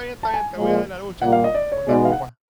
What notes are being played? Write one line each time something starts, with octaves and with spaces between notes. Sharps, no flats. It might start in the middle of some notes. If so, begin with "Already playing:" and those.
A5
G#5
A#2 F3 G#3
A#2 G3 A#3 F#5
F5
D#5
D5
C#5
B2 G#3 B3 D#4 G#4 D5
F5
F#5